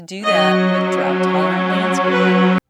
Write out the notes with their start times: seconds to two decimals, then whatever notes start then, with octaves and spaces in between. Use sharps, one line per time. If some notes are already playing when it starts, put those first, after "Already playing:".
0.24 F#3 C#4 D#5
2.13 B4